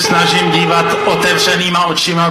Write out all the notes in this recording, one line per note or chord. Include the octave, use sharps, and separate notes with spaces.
G#4 A4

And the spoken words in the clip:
snažím dívat otevřenýma očima